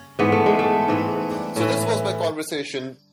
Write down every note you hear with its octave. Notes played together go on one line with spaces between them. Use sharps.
G#2 E3 B3
A3
G#3
A3
G#2 E3
A2 E3